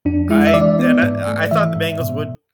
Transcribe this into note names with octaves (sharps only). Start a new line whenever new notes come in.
F2 D4
G#3 E4
E5
E3 D5
B3
G#2
A3
E3 E5
G#2
B2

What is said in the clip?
I and I, I thought the Bengals would